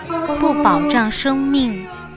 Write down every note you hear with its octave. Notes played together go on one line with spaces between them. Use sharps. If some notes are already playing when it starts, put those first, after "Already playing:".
E4
D4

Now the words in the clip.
不保障生命